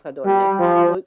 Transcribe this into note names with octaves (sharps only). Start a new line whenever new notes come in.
G3
F3